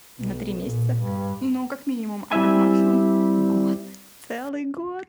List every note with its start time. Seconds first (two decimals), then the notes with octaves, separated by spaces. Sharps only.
0.18 B1
0.65 A#2
1.00 G2
2.32 G3 C4 E4 E5 G#5